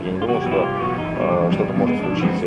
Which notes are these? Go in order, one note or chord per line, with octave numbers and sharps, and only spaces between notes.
F4
C2 F#4
B2 F#3 B3
E4
C2 F4
B2 F#3 B3
E2 D#4
B2
G3
E2
B2 G3
B2
G#3 B3
B2 D4
G#3 B3 C4